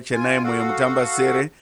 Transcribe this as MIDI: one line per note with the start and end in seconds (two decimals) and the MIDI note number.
0.13 0.43 65
0.13 0.43 80
0.44 1.40 66
0.44 1.40 69
0.44 1.40 77
0.44 1.40 78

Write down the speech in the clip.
chenaimo yemutambasere